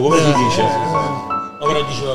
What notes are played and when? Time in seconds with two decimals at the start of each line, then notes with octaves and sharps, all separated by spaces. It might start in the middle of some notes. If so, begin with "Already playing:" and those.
0.11 C#6
0.35 B5
0.59 A5
0.94 C#6
1.30 E6
1.66 C#6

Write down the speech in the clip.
come si dice? No, però diceva